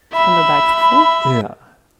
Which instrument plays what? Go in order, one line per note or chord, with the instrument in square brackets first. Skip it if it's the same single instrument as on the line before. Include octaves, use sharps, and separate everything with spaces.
[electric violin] E5 [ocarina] B5